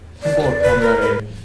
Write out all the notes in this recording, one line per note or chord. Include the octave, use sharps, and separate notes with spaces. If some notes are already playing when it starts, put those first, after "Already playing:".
D5
D5
B4
A#4
B4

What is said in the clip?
선거 다음 날에